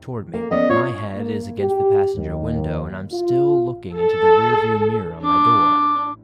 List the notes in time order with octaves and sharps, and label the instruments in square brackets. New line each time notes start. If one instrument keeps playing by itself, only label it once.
[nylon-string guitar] A#3
[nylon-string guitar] B3 C#4 D5 [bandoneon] D#5
[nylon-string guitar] F4 [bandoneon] C#5
[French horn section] A#3
G4
D#2
F4
[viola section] A4
[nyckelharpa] D4 D6